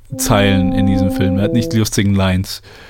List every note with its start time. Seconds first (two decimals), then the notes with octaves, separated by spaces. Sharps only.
0.12 C4
1.07 C4
1.38 E3